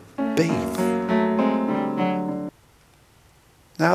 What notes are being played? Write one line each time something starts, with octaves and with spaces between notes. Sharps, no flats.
A3 C#4
F#2 A#3
F#3 A#3
F#3 A3
G#3 C4
D3 G3
D3 F#3
D3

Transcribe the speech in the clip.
been. Now,